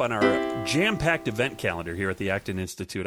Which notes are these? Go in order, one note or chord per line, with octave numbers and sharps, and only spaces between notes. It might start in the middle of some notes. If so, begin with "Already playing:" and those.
C4 E4 G4